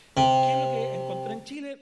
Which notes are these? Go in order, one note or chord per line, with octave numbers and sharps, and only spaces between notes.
C3